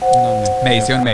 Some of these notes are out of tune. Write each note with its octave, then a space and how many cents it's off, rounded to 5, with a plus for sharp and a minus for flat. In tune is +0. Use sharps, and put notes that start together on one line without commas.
C5 +0 F#5 +0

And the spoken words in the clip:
No niin. Meisi on Näin.